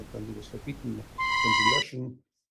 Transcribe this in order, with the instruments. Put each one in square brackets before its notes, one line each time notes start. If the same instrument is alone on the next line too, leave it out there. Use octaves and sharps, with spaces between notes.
[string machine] B5 [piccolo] C6